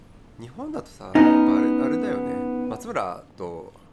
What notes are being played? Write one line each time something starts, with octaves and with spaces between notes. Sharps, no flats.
B3 C#4 D#4